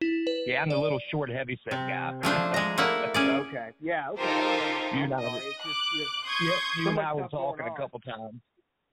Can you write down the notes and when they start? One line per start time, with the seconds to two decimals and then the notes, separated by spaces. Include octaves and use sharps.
0.01 E4
0.27 B4
0.70 D5
1.71 C3
2.23 F3 A3 D4 C5
2.54 G#3 A#5
2.78 A3 A#3 E4 F#5
3.14 C#4 G#4 D5
4.17 D#4 F4 G4 A4 A#4 C5
5.21 D#5
5.62 D6 F#6
6.25 C6 C#6 D#6 G6 G#6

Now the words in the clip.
Yeah, I'm the little short heavy set guy. Okay. Yeah. Okay. I remember now. You I'm know. sorry. It's just you know, yep. You So and I were talking a couple times.